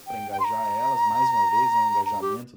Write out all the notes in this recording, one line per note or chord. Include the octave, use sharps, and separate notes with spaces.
G5
G5
C6
A#5
A#5
G4